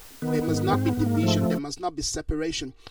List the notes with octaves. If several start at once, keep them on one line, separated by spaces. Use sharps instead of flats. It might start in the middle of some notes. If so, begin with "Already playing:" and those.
D#3 B3
G#2
G#2 C4
B3
G#2
A#3
F3 A3